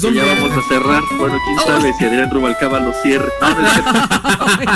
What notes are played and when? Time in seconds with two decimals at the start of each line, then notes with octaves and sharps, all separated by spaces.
0.17 A3 D6
0.36 B3
0.54 C#6
0.86 G3
0.91 A3
1.10 C#4
1.19 E4
1.28 F#4 B5
1.47 G4
1.65 B4 A5
1.84 C#5
2.02 A4 F#5
2.39 A4 E5
2.77 G4
3.14 C#5
3.51 A4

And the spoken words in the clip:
Que ¿Dónde? ya vamos a cerrar. Bueno, quién Oh. sabe si Adrián Rubalcaba lo cierre. No, no es cierto.